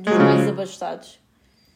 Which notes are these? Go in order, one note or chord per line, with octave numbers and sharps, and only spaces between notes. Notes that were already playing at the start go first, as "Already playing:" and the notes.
C#3 F3 F#3 G#3